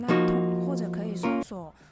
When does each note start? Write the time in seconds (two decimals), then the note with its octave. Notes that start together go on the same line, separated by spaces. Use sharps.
0.08 F3 A#3 D#4 F#4
1.23 A#3 C#4 F4 A#4